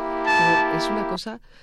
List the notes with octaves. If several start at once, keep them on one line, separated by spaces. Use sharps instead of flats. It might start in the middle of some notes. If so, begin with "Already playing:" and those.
Already playing: A#3 E4 G4
A5